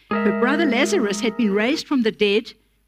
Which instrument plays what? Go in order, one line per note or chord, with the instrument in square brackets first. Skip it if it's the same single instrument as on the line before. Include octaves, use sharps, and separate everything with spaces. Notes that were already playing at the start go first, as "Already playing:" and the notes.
[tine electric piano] G#3 [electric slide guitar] G#4 A#4 E5